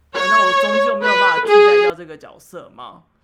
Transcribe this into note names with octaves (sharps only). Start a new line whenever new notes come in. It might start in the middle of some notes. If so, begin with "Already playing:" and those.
C#5
B4
G#4